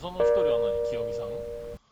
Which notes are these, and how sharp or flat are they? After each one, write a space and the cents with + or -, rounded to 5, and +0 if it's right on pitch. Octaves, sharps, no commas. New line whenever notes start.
A#4 +25 D5 +0